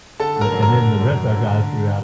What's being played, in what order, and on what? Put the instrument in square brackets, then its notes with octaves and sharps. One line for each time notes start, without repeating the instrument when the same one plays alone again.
[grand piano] D3 A4 A5
D3
A#4 A#5
F#2
A#4 A#5
D3
D3
F#2
F#2
D3
D3
D3